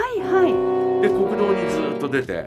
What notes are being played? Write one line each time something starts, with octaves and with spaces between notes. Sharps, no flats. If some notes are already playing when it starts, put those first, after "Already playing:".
G2 C3 F#4
E3 F#3 G3 A#3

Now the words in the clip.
いはい。で国道にずっと出て。